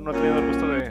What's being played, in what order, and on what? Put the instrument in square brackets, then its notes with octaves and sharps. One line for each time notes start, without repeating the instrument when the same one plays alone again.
[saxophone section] A#2 F#3 A#3 C#4